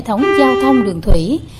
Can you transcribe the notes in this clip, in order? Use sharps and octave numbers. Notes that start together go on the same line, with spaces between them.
G4